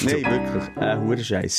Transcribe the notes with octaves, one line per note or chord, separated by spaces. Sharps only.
C2 D4 A#5 G#6 B6 D#7
D3 C#4 E4 G4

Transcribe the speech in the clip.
Nein, wirklich. Ein Hurenscheiß.